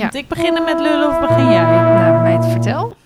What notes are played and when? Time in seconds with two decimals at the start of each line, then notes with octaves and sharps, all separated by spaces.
0.39 E4
1.30 A#2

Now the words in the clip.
Want ik beginnen met lullen of begin jij? Nou, meid, vertel.